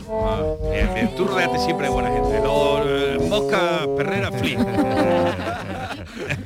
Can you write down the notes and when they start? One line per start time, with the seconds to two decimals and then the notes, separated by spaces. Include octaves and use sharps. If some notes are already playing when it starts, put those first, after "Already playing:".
0.07 A3
0.32 D#3
0.56 D#3
0.81 F#3
1.05 C3
1.30 B3
1.55 G3
1.79 B3
2.04 C#3
2.28 A3
2.52 C#3
2.78 C#3
3.03 E2
3.27 C#3
3.51 F3
3.76 C#3
4.00 G3
4.25 G3
4.49 G3
4.74 C4
4.98 F3